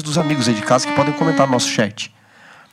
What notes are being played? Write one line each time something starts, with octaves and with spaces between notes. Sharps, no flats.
D#4
D4
C#4